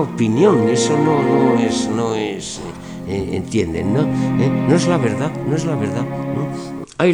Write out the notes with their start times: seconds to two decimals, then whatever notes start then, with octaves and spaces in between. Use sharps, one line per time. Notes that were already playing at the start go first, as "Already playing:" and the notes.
Already playing: F3 A#3 D#4 G#4
0.32 A#2 G#3 C4 F4 A#4
2.00 C3 F3 G#3
3.69 C3 F3 G#3 C4 D#4
5.36 C#3 F3 G#3 C#4 F4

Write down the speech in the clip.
opinión, eso no, no es, no es eh, eh, entienden, ¿no? ¿Eh? No es la verdad, no es la verdad. Hay